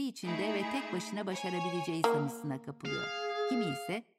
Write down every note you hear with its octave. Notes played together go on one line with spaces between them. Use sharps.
A3 D#4 E4 G#4
C#5 G#5
A#3
G#4 F5